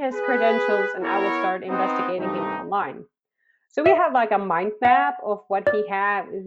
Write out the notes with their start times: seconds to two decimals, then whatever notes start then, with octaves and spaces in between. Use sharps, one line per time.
0.13 G#4 B4
1.02 B3 E4 A#4 C#5
1.69 B3 C4 D#4
2.18 G2 C3 D#3 G3 A3 D#4
3.86 E5
4.85 F#5
5.67 D5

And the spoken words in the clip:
his credentials and I will start investigating him online. So we had like a mind map of what he had. It